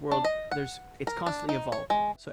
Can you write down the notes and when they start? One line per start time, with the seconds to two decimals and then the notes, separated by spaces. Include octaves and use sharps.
0.11 D4
0.24 D#5
0.51 F#5
1.07 A#4
1.26 D4
1.49 D#4
1.72 C#5
1.90 G#3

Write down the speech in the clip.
world, there's it's constantly evolving. So